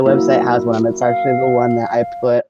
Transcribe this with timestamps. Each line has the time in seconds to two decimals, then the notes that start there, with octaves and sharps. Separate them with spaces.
0.06 F#3 A#3 E4
1.02 F5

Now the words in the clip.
website has one, and it's actually the one that I put